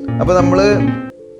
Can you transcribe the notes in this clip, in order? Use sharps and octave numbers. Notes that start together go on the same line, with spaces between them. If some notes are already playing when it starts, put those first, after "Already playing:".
Already playing: C#4
A#2
C2
A#2 C#4
C2
A#2
C#4
C4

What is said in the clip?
അപ്പോൾ നമ്മൾ